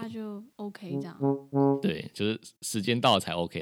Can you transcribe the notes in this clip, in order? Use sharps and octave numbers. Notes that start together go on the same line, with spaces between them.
C#3
C#3
C#3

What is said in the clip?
他就 OK 这样，对，就是时间到了才 OK。